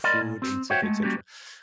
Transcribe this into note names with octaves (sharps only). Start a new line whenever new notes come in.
A#4 D5 D#5 B5 C6
A#2
C4
F#4 C5 C#5 E5 F#5 G5
G#3 A3
G3 A#3 C#4 F#4 G4